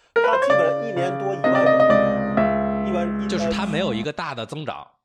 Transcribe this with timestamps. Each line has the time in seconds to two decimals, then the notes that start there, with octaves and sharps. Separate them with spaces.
0.16 A#4
0.24 B4
0.33 C5
0.42 C#5
0.50 C#3 D5
0.96 C#3
1.44 C3 D#5
1.55 D5
1.66 D#5
1.80 D#5
1.90 C#2 D5
2.37 C#2 E5